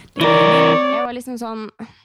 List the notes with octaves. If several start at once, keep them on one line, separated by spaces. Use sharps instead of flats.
E3 A#4 C#5 D5